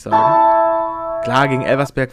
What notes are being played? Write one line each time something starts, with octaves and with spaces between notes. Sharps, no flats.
E4 A5 C#6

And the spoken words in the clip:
sagen. Klar, gegen Elversberg,